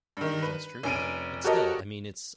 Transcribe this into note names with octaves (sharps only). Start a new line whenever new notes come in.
G2 D#3
B4
F1 C#4 D7 D#7
F#4 G4 A4 A#4 C#5 D#5